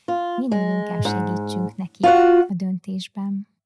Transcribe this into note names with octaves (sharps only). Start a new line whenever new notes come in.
F4
G#3
G#2
F4 F#4 F#5